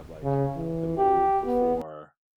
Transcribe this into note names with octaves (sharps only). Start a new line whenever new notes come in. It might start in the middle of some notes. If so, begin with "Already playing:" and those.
C#3
E3
G4
B3